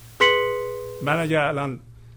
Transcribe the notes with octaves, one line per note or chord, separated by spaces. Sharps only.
G#4 B4 C6 B6 C#7 F#7